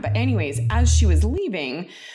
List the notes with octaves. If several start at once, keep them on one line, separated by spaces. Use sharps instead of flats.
G#2
A#2
D#2